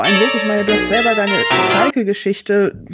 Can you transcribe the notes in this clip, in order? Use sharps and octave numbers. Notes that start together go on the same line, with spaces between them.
A4 C#5 D5 A#5
B1 G#4
E5 A5
A#4 A#5 C6
A2 C3 F#3 E5 D6 E6
D4 F4 E6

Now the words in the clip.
einen Weg? Ich meine, du hast selber deine Schalke-Geschichte,